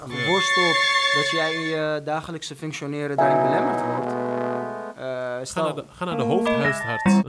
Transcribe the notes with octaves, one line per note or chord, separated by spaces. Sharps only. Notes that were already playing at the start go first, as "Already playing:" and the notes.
C#5 C#6 A6 C7
B2 F#3 D#4 E4 E5 G#5
G#3 A3 B3
A3 A#3
D#5 B5 D6
G#3 E5 A#6
A5
E3 G3 C4 C#5 A#5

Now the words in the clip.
geworsteld, dat jij in je dagelijkse functioneren daarin belemmerd wordt. Eh, Ga, stel, naar de, ga naar de hoofdhuisarts.